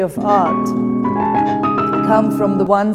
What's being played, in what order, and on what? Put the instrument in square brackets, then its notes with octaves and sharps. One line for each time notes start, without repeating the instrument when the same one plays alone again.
[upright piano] B2 G#3 C#4
B2 G#3 C#4 C#6
B2 G#3 C#4
B2 G#3 C#4 B5
G#5
A5
C#3 G#3 D#4 G#5
G#5
C#3 G#3 D#4 D#6
E6
C#3 G#3 D#4 E6
C#3 G#3 D#4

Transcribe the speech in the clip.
of art come from the one